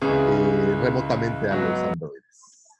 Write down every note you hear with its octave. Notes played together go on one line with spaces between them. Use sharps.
C#2 C#3 E3 G#4
G#2 F#3 B3 F#4